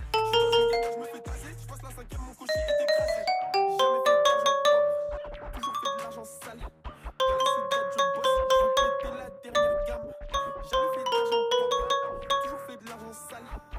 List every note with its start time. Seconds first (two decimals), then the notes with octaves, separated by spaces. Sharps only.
0.14 A4 A5
0.33 A#4 A#5
0.52 A#4 A#5
0.73 F5
2.49 D#5
2.68 D5
2.89 D#5
3.08 E5
3.27 F#5
3.54 G4 G5
3.79 C5 C6
4.06 D5 D6
4.25 C#5 C#6
4.46 C#5 C#6
4.65 D5 D6
5.63 C#6
5.75 D6
5.85 C#5 C#6
7.20 C5 C6
7.40 C6
7.46 C#5 C#6
7.72 C#5 C#6
7.98 C#5 C#6
8.24 C5 C6
8.50 C5 C6
8.77 C#5 C#6
9.55 D5 D6
10.34 C#5 C#6
10.73 C5 C6
11.06 B5
11.12 A#4 A#5
11.32 A#4 A#5
11.51 B4 B5
11.71 C#5 C#6
11.90 C#5 C#6
12.30 C#5 C#6